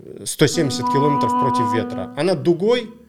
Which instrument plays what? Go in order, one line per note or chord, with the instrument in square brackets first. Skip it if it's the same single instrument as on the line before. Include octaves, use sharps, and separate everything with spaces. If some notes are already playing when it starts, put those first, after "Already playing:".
[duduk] B3
[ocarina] B5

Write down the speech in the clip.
170 километров против ветра, она дугой,